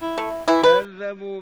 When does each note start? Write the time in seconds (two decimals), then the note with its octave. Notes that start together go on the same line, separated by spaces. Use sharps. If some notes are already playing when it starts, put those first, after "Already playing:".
Already playing: E4
0.18 A3
0.48 E3 E4
0.63 B4